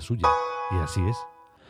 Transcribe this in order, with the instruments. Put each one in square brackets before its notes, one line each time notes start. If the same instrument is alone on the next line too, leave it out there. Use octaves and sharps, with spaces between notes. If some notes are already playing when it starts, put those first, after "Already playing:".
[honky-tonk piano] B4 G#5 C#6 D#6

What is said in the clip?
suya. Y así es.